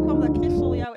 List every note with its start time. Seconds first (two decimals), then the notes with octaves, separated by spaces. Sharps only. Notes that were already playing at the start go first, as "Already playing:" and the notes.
Already playing: D2 F3 G#3 D#4
0.14 D3
0.35 F1 F4
0.57 F1